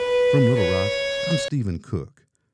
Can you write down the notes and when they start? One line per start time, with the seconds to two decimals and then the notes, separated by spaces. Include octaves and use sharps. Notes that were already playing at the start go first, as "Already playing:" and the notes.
Already playing: B4
0.57 C#5